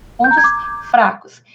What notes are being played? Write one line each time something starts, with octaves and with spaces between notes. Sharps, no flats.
G6
A#5
G#6
D6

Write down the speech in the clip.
pontos fracos.